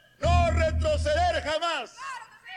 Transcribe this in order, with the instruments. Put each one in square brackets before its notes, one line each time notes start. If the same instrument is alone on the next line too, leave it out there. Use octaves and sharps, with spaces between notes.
[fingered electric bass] D#1 E2 A#2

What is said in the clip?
no retroceder jamás.